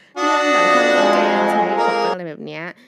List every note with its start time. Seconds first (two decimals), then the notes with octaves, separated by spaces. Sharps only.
0.17 D4 F#4 D#6
0.59 F2
0.97 G#3 G#5
1.78 A#3 G#4 A#4